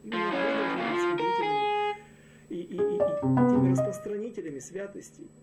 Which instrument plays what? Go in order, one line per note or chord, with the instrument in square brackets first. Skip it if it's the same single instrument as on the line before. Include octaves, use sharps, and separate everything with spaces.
[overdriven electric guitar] F3
E3 C#4
C#3 A#3
F3
A#4
G#4
[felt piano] G#4
D5
C3
B3
C3
D#5